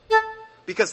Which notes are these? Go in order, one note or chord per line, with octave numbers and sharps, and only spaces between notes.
A4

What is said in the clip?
Because